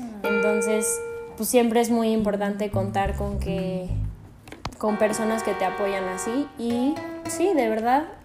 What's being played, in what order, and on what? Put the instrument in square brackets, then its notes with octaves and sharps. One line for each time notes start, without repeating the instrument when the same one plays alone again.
[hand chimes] A#4 A5 F6 D7
[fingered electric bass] G3
A2
C#2
C2
F3
G#1
[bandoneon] F#4 G4 A#4
[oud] C#4
E4
E4